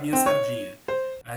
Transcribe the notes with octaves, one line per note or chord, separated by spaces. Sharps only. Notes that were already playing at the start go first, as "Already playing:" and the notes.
C4
C#5
C5